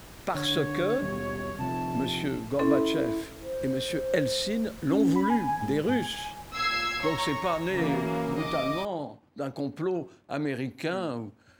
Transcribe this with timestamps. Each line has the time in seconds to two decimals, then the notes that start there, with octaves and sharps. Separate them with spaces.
0.35 D3 C#5
1.01 D#2 B2 G3
1.59 C3 F3 A5
2.59 C#4 E4 A4 C6
3.42 C5
4.90 C#4
5.16 B5
5.30 G#5
5.61 G#2
5.89 G#5
6.54 A#2 E6 G#6 C7
7.03 C#5 A#5 C#6
7.71 C#3 E3 F#3 A#3
8.37 D#5 D6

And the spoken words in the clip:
parce que M. Gorbatchev et M. Helsin l'ont voulu, des Russes. Donc ce n'est pas né brutalement d'un complot américain ou,